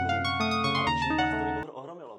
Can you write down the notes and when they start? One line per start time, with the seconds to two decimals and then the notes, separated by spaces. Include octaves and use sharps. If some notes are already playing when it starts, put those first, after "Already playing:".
Already playing: F#2 C3 F#5
0.09 F5
0.17 F#2
0.25 C#6
0.40 A3 D#6
0.51 D#6
0.64 C#3 C#6
0.75 C6
0.86 D#2 A#5
1.02 A5
1.10 D#4
1.18 F#5
1.33 A3